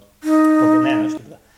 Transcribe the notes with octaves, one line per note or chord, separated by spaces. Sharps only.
D#4